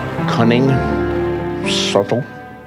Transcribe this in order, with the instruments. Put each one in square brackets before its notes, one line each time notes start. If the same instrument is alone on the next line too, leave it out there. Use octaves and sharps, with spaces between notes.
[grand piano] E3
A3
F4
F3
F3
F3
G3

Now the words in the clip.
cunning, subtle.